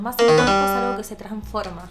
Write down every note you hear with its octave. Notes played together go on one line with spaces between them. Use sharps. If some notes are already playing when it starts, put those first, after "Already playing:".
A#3
D#3
B3
G3